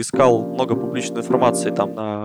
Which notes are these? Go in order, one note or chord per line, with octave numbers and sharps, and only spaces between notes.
C#3 F3 A#3 D4 G4
C#3 F3 A#3 D4 G4
C#3 F3 A#3 D4 G4